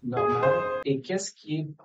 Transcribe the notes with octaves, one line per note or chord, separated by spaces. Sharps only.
G#4
C5